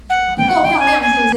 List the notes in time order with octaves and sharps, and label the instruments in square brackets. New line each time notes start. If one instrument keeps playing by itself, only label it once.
[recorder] F#5
G5
F#5
G5
G#5
G#5